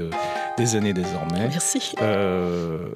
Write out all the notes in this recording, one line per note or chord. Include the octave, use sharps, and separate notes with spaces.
F4 G#4 C5 D#5 F5
G5
G5
F5
G4 D5 F5
G4 C5 D#5